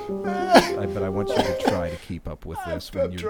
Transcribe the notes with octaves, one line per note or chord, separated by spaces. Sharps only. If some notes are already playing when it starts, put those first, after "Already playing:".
Already playing: G#4
G3
G3
F4
F4
G4
G3
G4
G4
D#5
C5
C5
C5